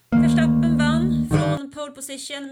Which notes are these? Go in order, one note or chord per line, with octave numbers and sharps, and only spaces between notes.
D2 D#3 A#3
G2 D3 D#3